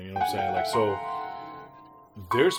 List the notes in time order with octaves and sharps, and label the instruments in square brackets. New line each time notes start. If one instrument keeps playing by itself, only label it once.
[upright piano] G5
F#5 G#5
F5 G5
E5 F#5
A#5 C6
B5 C#6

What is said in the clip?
You know what I'm saying? Like, so there's